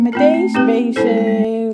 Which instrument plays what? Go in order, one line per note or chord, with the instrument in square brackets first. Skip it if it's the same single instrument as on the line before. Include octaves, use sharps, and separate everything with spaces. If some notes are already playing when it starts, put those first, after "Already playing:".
Already playing: [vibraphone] A#3
[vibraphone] A3 [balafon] C4 F4 A#4
[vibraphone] A3
[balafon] C4 D#4 G4 B4
[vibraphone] G3 [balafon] C#4 E4 A4 C5
[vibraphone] G#3
G#3
G3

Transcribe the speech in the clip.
metéis, veis eh,